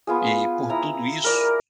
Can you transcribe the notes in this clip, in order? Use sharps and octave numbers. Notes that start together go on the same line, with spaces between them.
B3 F4 G#4
E4 A#5
A#4 D5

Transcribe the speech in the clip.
E por tudo isso,